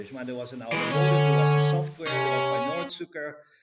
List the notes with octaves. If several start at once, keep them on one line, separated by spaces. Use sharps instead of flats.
E3 G#3
D3 C#4 C#5
C3 C#4